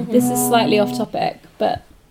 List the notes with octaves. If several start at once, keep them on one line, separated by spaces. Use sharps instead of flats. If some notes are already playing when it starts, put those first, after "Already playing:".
C3 G#3 B3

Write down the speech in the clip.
Mm-hmm. This is slightly off topic, but